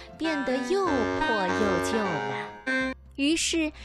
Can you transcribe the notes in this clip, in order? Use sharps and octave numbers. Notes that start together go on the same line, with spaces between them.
G3
B3
F#2
D#4
F#2
G3
G#2
C4